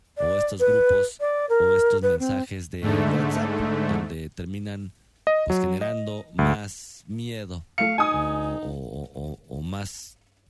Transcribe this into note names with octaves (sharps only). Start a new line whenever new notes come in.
D5
B4
D5
A#4
B4
C4
G#2 D3 A3
D#5
F#3
D#5
D2
A3 F5 C#7
D#4 G#5 D#6